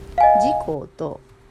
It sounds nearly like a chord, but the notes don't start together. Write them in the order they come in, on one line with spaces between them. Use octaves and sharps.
F5 G#5 D#5